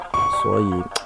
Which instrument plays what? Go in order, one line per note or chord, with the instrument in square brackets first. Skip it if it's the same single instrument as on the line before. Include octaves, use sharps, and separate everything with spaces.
[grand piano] C#6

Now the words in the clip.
所以。